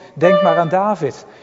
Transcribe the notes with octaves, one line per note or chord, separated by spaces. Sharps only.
D5